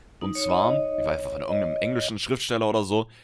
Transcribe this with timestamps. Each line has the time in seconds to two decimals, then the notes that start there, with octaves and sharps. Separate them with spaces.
0.21 D#4
0.35 C#5
0.50 D#5
0.63 C#5
1.48 D#5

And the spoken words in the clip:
Und zwar, ich weiß von irgendeinem englischen Schriftsteller oder so,